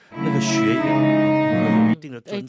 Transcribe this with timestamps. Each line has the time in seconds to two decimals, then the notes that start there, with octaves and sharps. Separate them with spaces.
0.13 C#3 F#3 A3 E4
0.47 E4
0.82 C#3 E3 G#3 D#4
1.50 A#2 F#3 A3